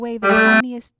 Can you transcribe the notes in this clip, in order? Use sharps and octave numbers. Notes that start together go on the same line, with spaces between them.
G3
A3